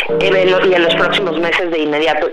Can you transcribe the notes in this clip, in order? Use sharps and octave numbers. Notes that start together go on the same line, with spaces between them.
E3 G3 D4 F4 A4 A#4 D5
E3 G3 D4 F4 A4 C#5 E5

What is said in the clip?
y en los próximos meses de inmediato.